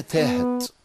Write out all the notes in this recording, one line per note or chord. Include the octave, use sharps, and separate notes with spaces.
B3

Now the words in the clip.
تاهت